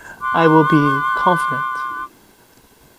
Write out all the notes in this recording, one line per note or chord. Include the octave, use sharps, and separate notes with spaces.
C6 D6 F#6